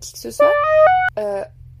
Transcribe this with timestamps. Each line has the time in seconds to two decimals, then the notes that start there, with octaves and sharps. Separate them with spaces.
0.40 D5
0.64 D#5
0.87 F#5